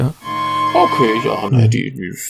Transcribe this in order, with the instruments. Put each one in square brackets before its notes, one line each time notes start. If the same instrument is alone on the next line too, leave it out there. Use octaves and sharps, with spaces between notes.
[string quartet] A2 D#3 F4 C6 C#6 G#6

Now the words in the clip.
ja. Okay, ja, ne, die, die